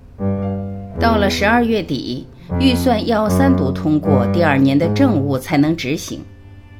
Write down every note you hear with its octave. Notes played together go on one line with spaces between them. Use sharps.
G2
E2
F2
F#2
G2
G#2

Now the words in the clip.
到了十二月底，预算要三读通过，第二年的政务才能执行。